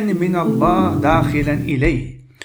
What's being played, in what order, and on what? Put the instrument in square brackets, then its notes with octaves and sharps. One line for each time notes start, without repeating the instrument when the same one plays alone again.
[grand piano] E3
E3
A3
E4
G2
D3
E1
E1